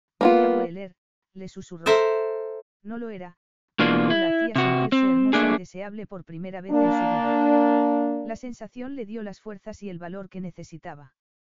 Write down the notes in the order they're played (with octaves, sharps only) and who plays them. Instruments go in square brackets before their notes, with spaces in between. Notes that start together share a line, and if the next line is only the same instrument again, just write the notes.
[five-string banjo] A#3 B3 F4
[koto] A4 A#4 C5 E5
[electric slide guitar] B2 E3 A#3 D4 F4
E4
C3 F#4
C4
A3 A#3 D4 G#4
[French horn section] A#3 D4